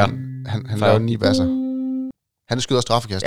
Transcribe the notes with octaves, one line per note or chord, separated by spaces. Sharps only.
C3
C4